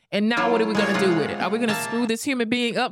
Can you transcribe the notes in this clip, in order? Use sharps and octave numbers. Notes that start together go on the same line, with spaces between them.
F#3 E4 F4
G#3 A#3 C#5
C3 F4 D#5 F#5
A#3 E5 A5